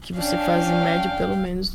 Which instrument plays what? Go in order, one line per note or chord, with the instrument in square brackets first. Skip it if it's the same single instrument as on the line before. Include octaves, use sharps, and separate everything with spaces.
[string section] C#4 D4 [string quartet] F5 G5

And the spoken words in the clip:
que você faz em média, pelo menos,